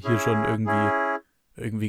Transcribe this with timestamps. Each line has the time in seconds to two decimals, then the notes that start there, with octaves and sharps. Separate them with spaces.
0.04 C#4 E4 G#4
0.66 C#4 E4 G#4